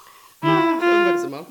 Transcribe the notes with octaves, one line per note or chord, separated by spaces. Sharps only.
E4
F4